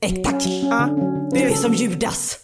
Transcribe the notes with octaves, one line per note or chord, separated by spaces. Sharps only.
F#3
C#4
F#3
C#4
D3
F#3 C#4
D3
F#3 C#4 B4
C#3 A4
F#3 B3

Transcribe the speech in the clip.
Eh, tack! Ja, Du det är är, som Judas.